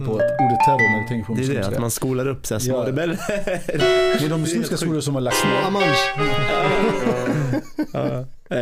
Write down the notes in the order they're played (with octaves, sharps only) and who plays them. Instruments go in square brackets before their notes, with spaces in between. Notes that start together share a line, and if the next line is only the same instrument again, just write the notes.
[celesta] D5
G5
A5
B6
[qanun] F#4 F#5 [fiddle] E5
[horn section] D#4 F4 G4 G#4 B4 C5
G4 C#5
G#3 G#4
D3 G3 G#4
B2